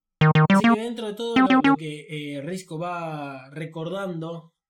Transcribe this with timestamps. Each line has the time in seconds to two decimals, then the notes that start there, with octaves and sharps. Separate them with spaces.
0.21 D#3
0.35 D#3
0.50 G3
0.64 A#3
1.36 C4
1.50 C4
1.64 C#4